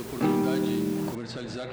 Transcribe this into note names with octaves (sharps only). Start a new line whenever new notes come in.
A#2 D#3 G3